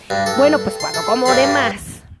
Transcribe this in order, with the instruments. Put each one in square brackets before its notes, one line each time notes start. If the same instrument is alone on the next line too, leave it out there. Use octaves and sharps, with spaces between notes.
[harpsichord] G2
A4
C6
A4
G2 G3 B5 C6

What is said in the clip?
Bueno, pues cuando como de más,